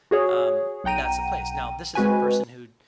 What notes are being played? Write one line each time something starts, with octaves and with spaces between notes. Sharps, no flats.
F#4 G#4 C#5
B1 F#5 G5 A#5 D#7
G#3 C4 F#4 B4 G#5